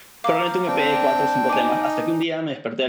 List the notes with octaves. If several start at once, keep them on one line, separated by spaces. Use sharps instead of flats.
A#4 F5 D6
C4 D4 G5
D#4 G#5 D6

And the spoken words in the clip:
probablemente un EP de cuatro o cinco temas, hasta que un día me desperté a